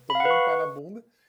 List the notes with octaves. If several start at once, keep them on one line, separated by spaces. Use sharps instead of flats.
B5
F5
F#5
B4
C#6